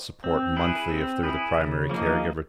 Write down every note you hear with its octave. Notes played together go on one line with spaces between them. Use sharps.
C4
E4 G#4 B4
C4
E4 G#4 B4
C#3
F3 A#3 D#4 G#4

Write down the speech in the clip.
support monthly if they're the primary caregiver